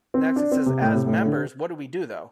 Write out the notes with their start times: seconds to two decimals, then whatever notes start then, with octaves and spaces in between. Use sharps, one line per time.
0.14 C4
0.36 D4
0.52 C4
0.66 C3
0.81 A2
0.94 C3
1.06 A2
1.25 D3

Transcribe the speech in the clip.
Next, it says, as members, what do we do though?